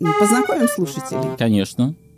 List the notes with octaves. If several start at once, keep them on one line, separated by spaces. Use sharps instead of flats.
G#4
F#5
D5
C#3
C4
C3